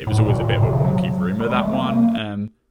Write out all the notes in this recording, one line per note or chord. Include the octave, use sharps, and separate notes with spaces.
A2
A#2
B2
A#2
A#2
C3
C#3
F#3
G3
G#3
A3
A#3
A#3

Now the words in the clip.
it was always a bit of a wonky rumor that one, um,